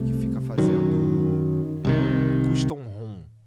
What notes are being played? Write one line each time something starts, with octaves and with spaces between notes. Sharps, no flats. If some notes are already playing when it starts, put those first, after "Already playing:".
Already playing: C2 C3 A3
F#2 D#3 F#3
C2 C3 D#3